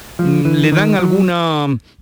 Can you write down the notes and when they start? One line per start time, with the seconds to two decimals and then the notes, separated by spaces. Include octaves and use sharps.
0.19 F3
0.45 E3
0.72 D#3
0.99 F#3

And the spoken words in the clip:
Mm, ¿Le dan alguna mm,